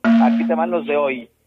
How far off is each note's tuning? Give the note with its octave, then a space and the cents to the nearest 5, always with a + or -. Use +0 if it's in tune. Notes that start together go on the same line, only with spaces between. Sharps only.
A#3 -15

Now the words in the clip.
aquí te van los de hoy.